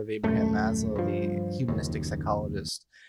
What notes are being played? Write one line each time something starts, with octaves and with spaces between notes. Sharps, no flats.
D#1 F#2 A3
G2 F3
F#1 D#2